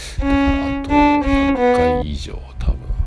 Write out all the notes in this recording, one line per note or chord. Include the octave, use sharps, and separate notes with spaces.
C#4
D4
C#4
B3